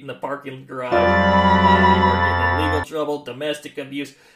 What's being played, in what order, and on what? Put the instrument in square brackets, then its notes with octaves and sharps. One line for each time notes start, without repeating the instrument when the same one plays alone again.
[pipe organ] F2 A6 [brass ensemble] F#3 G3 [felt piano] F4 D5 [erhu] B5